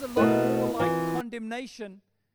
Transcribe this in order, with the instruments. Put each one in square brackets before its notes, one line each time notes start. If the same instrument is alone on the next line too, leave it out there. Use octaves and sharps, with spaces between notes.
[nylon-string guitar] B2 A3 B4 [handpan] E4 A#4 D#5
[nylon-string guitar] E3 [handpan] C4 F4